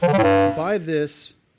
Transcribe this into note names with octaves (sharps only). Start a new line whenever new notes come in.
F3
D3
G3
A2
G2